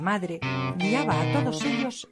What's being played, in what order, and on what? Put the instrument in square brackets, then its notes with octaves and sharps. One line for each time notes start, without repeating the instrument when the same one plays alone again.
[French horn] F#2 [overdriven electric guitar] C3
[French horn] D#3 [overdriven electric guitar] B4 G5
[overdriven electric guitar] B2
[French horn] D3 [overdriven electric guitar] A3 A#3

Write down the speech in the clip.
madre, guiaba a todos ellos